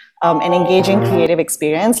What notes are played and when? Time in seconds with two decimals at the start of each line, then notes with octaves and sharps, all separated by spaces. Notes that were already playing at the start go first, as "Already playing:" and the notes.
0.24 F#5 A5 C#6
0.48 C5 C#5 G5
0.80 A#2 A#5
0.94 G4
1.11 E5 G5 A#5